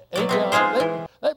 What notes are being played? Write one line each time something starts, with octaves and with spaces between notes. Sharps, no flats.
B2 F#3 D5
A3 B3 C4
G#3 D#4 F4 G#4 C5
E3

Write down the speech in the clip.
Adriana. They, they